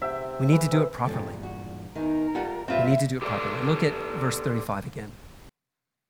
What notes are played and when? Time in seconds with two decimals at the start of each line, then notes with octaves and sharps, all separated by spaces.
0.02 C3 E5 G5
0.52 E3
0.71 C3
1.07 E2 G2 A#2 C4 A4
1.43 F#4
1.95 E2 D#3 A#4
2.35 G3 F4 A4 F#5
2.68 G2 A#2 G3 C4 F4 B4 E5
3.22 G4 A4 C5 D5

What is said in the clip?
we need to do it properly. We need to do it properly. Look at verse 35 again.